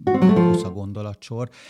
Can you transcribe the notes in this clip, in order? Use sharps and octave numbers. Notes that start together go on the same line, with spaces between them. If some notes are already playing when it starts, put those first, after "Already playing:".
F#4
C4
F#3
A3
F3